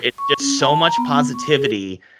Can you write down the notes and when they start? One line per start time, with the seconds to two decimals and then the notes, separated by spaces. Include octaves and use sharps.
0.18 C#6
0.40 C#4
0.61 A5
0.82 A#5
0.98 B3
1.34 C#6
1.53 G#4